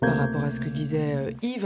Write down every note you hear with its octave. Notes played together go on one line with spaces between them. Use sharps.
C#2 C3 A3 A#3 G6 G#6